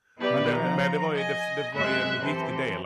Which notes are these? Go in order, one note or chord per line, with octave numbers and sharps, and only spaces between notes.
F#3 B3 E4 G4 B4 D5
F3 A#5
D#5 G#5
F#2 C3 G#3 E5 F#6
E3 C4 G4 A4 C5